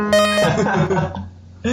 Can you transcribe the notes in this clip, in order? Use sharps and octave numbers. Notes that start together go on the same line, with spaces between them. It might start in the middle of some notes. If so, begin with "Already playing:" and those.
Already playing: G#3
D#5